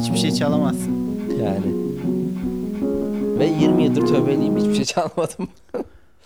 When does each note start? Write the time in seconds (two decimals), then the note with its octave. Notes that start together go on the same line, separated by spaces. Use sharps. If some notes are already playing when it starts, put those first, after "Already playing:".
Already playing: A#2
0.10 F#3 A#3
0.29 B2
0.48 F#3 B3
0.68 F#3
0.88 B3 F#4
1.07 G#3
1.26 C#4 F4 G#4
1.46 F#3
1.65 B3 F4 G#4
1.84 C#3
2.04 F#3 B3 F#4
2.23 F#3
2.42 B3 F#4
2.63 G#3
2.81 C#4 F4 G#4
3.01 G#3
3.21 C#4 G#4
3.39 D#3
3.58 F#3 B3 D#4 F#4
3.78 B2
3.98 A#3 F4 G#4
4.17 D#3
4.36 G#3 D#4
4.55 G#3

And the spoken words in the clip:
Hiçbir şey çalamazsın. Yani. Ve 20 yıldır tövbeliyim hiçbir şey çalmadım.